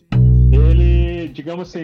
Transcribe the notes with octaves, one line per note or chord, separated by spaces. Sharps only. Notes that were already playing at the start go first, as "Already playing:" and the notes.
B1